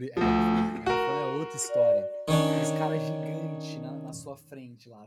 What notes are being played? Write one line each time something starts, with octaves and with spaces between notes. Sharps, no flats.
D2 F3
F#4 A#4
D5
D#3 C#4 D4